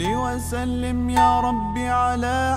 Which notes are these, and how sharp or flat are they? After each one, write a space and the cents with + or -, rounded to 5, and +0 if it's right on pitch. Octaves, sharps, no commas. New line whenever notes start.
A5 -10
A5 +35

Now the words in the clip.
وسلم يا رب على